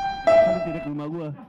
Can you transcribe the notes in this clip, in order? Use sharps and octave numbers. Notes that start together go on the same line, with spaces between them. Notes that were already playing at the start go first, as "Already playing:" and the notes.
Already playing: G5
E5